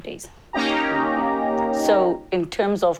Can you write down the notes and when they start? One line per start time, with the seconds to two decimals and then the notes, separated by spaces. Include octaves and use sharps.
0.53 A#3 C#4 D#4 G4 A#5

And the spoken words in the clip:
days. Yeah. So in terms of,